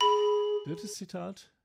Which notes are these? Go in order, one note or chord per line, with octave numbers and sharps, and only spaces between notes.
G#4 B5